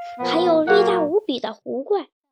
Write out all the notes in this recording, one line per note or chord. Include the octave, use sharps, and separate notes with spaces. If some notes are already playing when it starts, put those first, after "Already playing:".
Already playing: F5
A#2 F3 B3
A#2 F#3 A#3 F#5